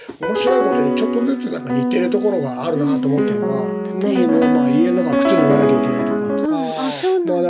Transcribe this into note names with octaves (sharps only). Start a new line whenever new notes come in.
B4
G#4
F#4
C#4
B3
B3
G#3
F#3
B3
C#4
B3
C#4
E4
B3
G#3
G#4
G#4
G#4
E4
G#3
C#4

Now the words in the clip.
面白いことにちょっとずつなんか似てるところがあるなと思ったのは、うん。な例えば。まあ家の中靴脱がなきゃいけないとか、うん、あ、そうまあなんだ。